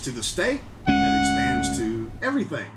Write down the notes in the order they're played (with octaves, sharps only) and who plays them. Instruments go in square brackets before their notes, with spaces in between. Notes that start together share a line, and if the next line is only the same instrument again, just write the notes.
[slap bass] D2 G#3 C#4 [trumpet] F#5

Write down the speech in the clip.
to the state, that expands to everything.